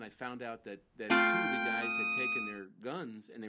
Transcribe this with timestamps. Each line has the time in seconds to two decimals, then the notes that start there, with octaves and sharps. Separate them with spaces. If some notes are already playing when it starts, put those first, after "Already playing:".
1.10 A3 C4 F4 G5
1.82 D#6